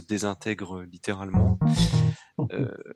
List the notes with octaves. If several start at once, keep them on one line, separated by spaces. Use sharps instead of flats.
E2 G#2 F#3
D#3 F#3 A#3
A1 E3 F3
F#2 A#2 D#3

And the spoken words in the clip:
désintègrent littéralement. Euh,